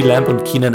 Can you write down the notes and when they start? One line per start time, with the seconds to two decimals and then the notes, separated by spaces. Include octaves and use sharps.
0.01 E3 G#4
0.16 G#4
0.27 F#4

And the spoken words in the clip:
Lamb und Keenan